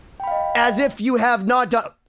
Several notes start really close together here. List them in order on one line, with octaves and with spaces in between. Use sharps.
G5 B5 F5 D#5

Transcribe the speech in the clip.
as if you have not done